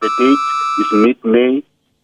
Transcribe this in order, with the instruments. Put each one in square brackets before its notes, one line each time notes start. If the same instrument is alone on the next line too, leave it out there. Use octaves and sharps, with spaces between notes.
[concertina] D6 E6